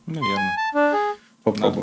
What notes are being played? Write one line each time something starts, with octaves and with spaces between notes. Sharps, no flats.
C6
G#5
A5
D4
G#4